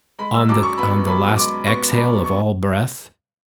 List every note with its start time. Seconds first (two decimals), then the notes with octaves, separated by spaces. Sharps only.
0.19 G#3 B5
0.34 E6
0.49 F#2 D6
0.63 C#6
0.78 B3 B5
1.07 F#2 B5
1.36 G#3 D6
1.66 B3 C#6
1.95 F#2 B5
2.24 C#6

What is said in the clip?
on the, on the last exhale of all breath,